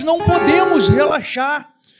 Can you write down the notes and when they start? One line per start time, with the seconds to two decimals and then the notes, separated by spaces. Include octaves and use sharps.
0.20 G#4
0.24 A5
0.28 F4
0.33 G4
0.37 C#5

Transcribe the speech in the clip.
não podemos relaxar.